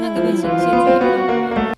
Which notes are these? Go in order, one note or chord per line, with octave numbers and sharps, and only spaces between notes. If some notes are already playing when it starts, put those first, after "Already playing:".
Already playing: E4
F3
E3 F4
F3
B3
C4
B3 F#4
A#3
A#3
A3